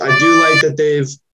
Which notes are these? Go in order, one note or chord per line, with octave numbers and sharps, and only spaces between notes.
D5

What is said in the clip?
I do like that they've,